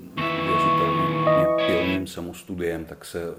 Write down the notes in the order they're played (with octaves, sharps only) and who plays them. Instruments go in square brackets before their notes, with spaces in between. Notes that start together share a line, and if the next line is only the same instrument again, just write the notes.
[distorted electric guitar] D#2 E5 [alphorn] E3 [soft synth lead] C#6
[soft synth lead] C#6
[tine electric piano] D#5
[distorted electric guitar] E4 C#5